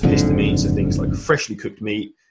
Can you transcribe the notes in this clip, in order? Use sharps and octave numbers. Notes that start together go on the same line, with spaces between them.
F#1 F2 G#2 D3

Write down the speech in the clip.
of histamine, so things like freshly cooked meat,